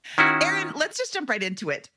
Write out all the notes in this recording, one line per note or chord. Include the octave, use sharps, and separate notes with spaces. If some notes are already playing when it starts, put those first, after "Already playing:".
D#3 C#4 E4 F#4